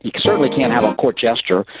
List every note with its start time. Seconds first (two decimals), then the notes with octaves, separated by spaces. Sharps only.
0.25 D#3 G#3 A#3 C4 D4
0.63 D#3 F3 C4
0.79 F3 G3 C4 D#4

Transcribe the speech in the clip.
You certainly can't have a court gesture.